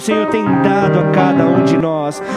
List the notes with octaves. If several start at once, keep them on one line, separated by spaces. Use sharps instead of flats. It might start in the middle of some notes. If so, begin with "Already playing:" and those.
D#4
D#4
C#3
G3
D#3
G3
C#4
C3
C3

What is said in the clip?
Senhor tem dado a cada um de nós.